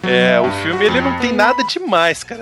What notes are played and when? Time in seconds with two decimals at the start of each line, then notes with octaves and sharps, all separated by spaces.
0.03 F#3
0.28 E5
0.44 G2
0.73 F#4
0.88 F2
1.20 B3
1.42 B5